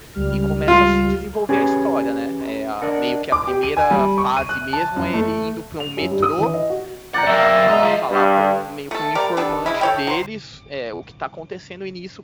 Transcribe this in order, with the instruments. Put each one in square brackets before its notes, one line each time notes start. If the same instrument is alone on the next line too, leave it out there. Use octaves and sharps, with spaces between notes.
[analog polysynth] C#2 G3 F6
[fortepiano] F4
[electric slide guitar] C#4 G4 G#4 B4 C#5 G#5
D4 A#4 D#5 F#5
[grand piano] D6
G4
D#7
G#5
G3
C#6
D#7
F#6
A5
F#2
A3
[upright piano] F7
F#2
G2
D#6
E3
D#5
F#4
[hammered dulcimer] D5 G5 A#5 [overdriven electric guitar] F#5
[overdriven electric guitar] F#2 A#3 [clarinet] E5
[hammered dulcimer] G#3 D#4 [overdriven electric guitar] D#5 A#5
[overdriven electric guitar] F3
[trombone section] G2
[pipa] A3 A4
G3 A#4 D5
G3 B3 D4 A4
C#3 G#3 E4
A4 C#5 G5
F#3 C5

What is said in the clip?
e começa a se desenvolver a história, né? É a- meio que a primeira fase mesmo é ele indo para um metrô para falar com meio que um informante deles é, o que tá acontecendo e nisso